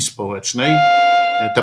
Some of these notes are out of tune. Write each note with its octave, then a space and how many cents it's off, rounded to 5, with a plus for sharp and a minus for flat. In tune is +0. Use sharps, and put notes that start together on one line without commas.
F5 +5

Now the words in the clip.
społecznej. Ta